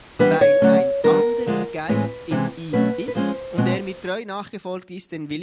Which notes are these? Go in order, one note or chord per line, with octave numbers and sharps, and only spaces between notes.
E3 G3 B3 D4 B4
C#5
D3 F#3 A3 C#4
D#3 G3 B3 D4 A#4
D3 F3 G#3
A2 E3 G#3 C4 B4
C3 E3 G#3 C4
B2 F#3 A3 C#4 B4
B4
F3 G#3 C#4 C5
B2 G#3 C4